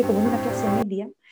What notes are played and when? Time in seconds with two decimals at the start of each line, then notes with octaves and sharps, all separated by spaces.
0.02 G2 C4
0.25 A2
0.48 C3 G3
0.67 A2